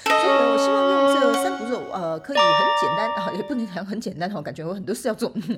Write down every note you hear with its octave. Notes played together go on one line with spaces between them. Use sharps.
A4 D#5
C#4
F#5
D5 A#5 D6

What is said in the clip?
所以呢，我希望用这三步骤，呃，可以很简单啊，也不能讲很简单哈，感觉我很多事要做。